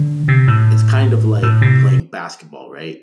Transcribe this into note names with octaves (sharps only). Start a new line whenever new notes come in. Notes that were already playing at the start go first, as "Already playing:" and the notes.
Already playing: D3
C3
A2
A2
C3